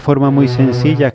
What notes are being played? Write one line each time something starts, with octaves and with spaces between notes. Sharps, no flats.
B2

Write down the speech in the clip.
forma muy sencilla